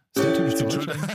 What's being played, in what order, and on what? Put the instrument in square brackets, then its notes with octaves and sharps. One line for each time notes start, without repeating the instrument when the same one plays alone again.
[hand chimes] C#4 E4 A4 [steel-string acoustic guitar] G4 C#5 D5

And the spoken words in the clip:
Ist der typisch deutsch? Schulter-?